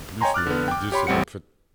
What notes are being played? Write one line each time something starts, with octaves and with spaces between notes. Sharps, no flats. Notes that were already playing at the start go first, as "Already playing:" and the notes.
C#5 D#5 G5 G#5 A#5 C6
D6 F6 F#6 A6
D3 B3
G5 D6
G4 C#5 B5 C6
A1 G3 C4 F#5 C#7